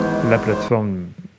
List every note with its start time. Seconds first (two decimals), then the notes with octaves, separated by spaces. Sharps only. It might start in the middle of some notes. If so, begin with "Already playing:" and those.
Already playing: G#1 G#2 E3 B3 C5
0.53 C5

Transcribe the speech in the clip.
la plateforme